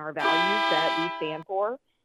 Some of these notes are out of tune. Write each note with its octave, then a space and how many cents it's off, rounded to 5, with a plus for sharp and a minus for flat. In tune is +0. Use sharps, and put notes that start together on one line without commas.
E4 +5 G4 +35